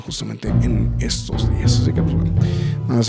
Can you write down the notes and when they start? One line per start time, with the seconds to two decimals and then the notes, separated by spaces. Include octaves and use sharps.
0.47 E1 A1 A#2 F3
1.32 F1 A#1 A2
1.63 F#2 A#2 B3
1.96 G#1 F#2 E3
2.37 A2 D3 D#3 F3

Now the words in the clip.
justamente en estos días. Así que, pues bueno, vamos